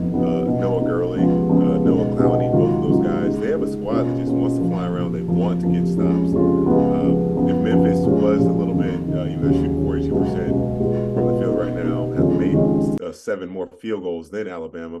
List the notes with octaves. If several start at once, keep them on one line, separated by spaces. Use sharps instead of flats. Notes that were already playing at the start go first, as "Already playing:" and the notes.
Already playing: F2 F3 B3 D#4
F2 F3 B3 D#4
B2 A#3 D#4
B2 A#3 D#4
C#2 C#3 F3 B3 F4
C#2 C#3 F3 B3 F4
C#2 B2 G#3 D#4
C#2 B2 G#3 D#4
G#2 D#3 F#3 A#3 F4
G#2 D#3 F#3 A#3 F4
C#3 G#3 D#4
C#3 G#3 D#4
B2 A#3 C#4 F4
B2 A#3 C#4 F4
A#2 F3 A#3
A#2 F3 A#3
F2 F3 A#3
F2 F3 A#3
F2 F3 G#3 C#4 F4
F2 F3 G#3 C#4 F4
C#2 C#3 F3 B3
C#2 C#3 F3 B3
F#2 F3 B3
F#2 F3 B3
A#2 F3 G#3 C#4
A#2 F3 G#3 C#4
F2 D#3 A#3
F2 D#3 A#3
D#2 C#3 F#3 C#4
D#2 C#3 F#3 C#4
C#2 B2 F#3
C#2 B2 F#3
B2 G#3 B3 F4
B2 G#3 B3 F4
B2 A#3 D#4
B2 A#3 D#4
F2 D#3 G#3 C#4 F4
F2 D#3 G#3 C#4 F4